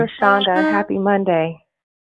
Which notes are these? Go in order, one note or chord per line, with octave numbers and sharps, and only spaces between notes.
C4
D#4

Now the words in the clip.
it's Krishanda. Happy Monday.